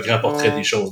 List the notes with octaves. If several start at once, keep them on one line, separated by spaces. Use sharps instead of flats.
D3